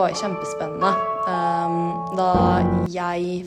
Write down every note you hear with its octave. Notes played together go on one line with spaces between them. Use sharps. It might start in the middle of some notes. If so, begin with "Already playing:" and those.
A4 D5 D6
C#5 E5
G#5
F#1 F3 B4 G5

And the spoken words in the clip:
var jo kjempespennende. Um, da jeg